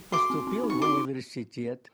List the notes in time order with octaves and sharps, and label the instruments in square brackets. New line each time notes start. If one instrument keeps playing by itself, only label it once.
[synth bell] F#4 [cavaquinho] C6 D6
[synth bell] C4
C4
D#4
[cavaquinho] C#6
[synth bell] F#4 [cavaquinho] C6 D6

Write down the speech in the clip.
поступил в университет